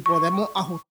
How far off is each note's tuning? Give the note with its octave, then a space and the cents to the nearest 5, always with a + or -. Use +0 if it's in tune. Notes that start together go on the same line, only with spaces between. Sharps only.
C#6 +0